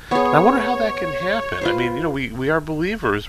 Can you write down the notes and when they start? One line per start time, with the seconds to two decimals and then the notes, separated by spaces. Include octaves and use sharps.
0.11 B3 G#4 C#5
1.61 F4 B4 C5